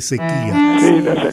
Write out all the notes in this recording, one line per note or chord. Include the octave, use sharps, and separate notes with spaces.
E3
D4